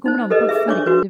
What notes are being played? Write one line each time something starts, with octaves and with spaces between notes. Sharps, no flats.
D#4 C5
G4 A4 B4 D#5
G#4 B4 E5
D4 C#5 C#6 D6
F#4 B4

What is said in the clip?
kommer det an på fargen du